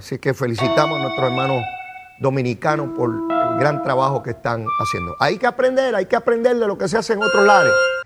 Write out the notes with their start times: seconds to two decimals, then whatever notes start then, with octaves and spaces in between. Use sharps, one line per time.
0.59 E4 E5 F#5 C#6
1.37 E7
2.68 E4
3.30 E5 F5
4.66 D6
7.22 C5 F6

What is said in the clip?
Así que felicitamos a nuestros hermanos dominicanos por el gran trabajo que están haciendo. Hay que aprender, hay que aprender de lo que se hace en otros lares